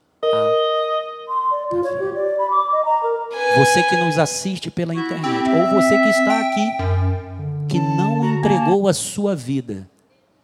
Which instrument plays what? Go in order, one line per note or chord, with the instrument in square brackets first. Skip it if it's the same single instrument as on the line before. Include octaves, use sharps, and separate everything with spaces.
[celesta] A#4 [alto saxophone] D#5
[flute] C6
D5
F4
C#5
G4
D5
B5
D6
D#5
A#5
A#4
[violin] B4 G#5
[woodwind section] B3 E4 F#4
[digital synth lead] C4 [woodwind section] E4 G4
[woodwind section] E5
[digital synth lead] G5
F#2
[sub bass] D3
[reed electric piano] C#4 [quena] A5
[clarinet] F#4 [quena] A#5
[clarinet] A#3 [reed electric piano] G#5 [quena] A5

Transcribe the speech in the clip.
a Davi. Você que nos assiste pela internet, ou você que está aqui, que não entregou a sua vida